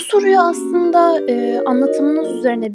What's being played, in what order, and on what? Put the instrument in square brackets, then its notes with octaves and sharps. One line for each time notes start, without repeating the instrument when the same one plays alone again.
[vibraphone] B3 D4 G4
A#3 C#4 F#4
D4 G4 B4
D4 G4 B4 D5
D4 F4 A#4 C#5
D#4 F#4 A#4 D#5
F#3 A#3 D4 F4 A4